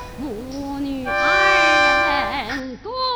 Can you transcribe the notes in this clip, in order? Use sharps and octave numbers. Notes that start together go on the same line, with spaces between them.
F4 D5 G5